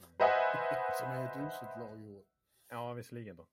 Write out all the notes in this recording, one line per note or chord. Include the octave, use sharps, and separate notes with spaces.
B4 C5 D#5 E5 F#5 G#5